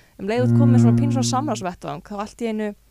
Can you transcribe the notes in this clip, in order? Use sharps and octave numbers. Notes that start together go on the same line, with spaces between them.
A#2